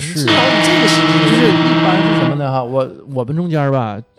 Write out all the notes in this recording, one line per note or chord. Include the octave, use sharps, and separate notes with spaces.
E3 D#4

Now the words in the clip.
是至少你这个心思得有啊就是一般是什么呢？哈，我我们中间吧